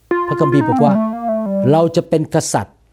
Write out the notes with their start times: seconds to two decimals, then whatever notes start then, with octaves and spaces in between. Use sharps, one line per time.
0.11 F4
0.52 F4
0.61 D#4
0.72 C4
0.79 A#3
0.88 G3
0.95 A3
1.13 A#3
1.29 A3
1.46 G3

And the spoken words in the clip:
พระคัมภีร์บอกว่าเราจะเป็นกษัตริย์